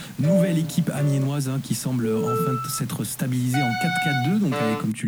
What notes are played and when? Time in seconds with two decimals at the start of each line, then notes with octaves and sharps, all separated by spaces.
0.23 C#3 D4
0.97 F#3 G#3 D4
2.02 A4
2.25 E6
3.55 F#5
4.52 D3